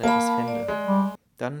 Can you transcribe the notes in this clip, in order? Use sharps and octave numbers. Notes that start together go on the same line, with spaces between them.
A#3 A5 B5
D5
G#3
G3